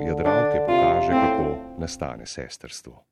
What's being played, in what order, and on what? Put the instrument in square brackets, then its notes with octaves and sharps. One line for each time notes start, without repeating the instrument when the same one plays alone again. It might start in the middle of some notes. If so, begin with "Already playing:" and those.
Already playing: [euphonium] D3
[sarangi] D4
[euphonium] C3 [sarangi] F4
[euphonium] A2 [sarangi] C4